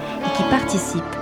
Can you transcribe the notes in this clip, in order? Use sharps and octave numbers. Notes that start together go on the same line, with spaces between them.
C#4